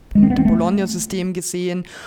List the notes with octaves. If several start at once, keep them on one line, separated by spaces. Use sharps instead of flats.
G#3
C4
B3
C4
A3